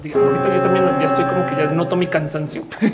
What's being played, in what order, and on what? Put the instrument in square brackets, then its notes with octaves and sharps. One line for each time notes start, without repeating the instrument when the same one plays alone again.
[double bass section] C3 F#3 C#4 [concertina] C4 [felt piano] G#4 [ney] C#5